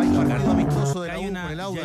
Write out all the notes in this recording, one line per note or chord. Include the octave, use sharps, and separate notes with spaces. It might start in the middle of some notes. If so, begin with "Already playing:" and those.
Already playing: B3 D4
C#3
C#2 A3 C#4
D3
C#3